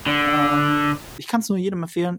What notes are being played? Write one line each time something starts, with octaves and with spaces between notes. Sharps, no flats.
D3